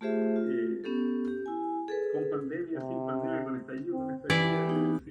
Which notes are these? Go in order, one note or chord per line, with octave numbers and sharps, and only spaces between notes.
A3 F4 G4 G#4 C5 E5
F4
B3 C#4 G4 A4
G4
E4 G#5
G#4 A4 B4
C3
C4
E3 E4 G4 D5
B3 D#4